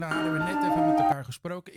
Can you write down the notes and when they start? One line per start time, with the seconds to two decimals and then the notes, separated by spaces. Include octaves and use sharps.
0.11 D#4 F6
0.40 A5
0.49 D4
0.68 D#4 F5
0.97 G5